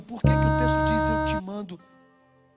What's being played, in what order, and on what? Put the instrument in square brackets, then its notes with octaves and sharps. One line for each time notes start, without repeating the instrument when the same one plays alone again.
[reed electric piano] C#2 [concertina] D#4